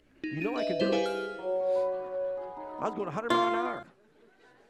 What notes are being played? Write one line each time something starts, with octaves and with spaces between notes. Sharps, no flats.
D#4
D4 D#7
B4 D#5 E5
G3 E4 C5
E4 G4 G#4 B4 F5 G#5
F6
F#3
C#5
B4
D6
C#5
G#4
D#4
B3
F4